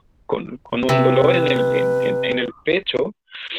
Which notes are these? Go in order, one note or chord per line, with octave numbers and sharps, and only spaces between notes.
C3 B4